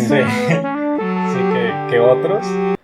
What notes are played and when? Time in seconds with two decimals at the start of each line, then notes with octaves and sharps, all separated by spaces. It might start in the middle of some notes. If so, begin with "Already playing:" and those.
Already playing: A3
0.09 D4
0.19 C#4
0.27 B3
0.51 C#4
0.63 C#4
0.75 D4
0.98 F#3 A4
1.16 A4
1.34 G4
1.51 A4
1.68 D3 G4
2.39 F#3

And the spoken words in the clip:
Sí, sí, que, que otros.